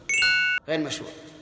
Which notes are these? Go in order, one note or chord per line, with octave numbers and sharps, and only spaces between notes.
F#6 C#7 E7 F7